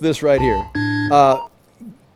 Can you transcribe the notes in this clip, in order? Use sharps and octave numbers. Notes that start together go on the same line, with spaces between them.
B1 A5
A2 D4 G#6
A#5